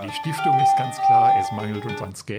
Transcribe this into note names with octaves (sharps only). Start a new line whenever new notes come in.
D4
D4
G4 F5
G4
D#5
D4
D#5
D4
G4
G4
D4
D4
G#4
G#4
D4